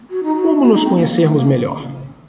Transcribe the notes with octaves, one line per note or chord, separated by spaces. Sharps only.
F#4
D#4
F#4
F#4
D#4
C4
A#3
A#3
A3
A#3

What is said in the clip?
como nos conhecermos melhor?